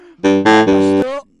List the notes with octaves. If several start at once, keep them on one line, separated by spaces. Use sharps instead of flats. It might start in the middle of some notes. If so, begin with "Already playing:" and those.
G2
A2
G2